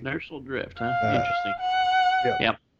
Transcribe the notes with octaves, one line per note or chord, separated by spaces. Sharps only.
F5
F#5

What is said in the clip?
Inertial Drift, huh? Uh, Interesting. yep.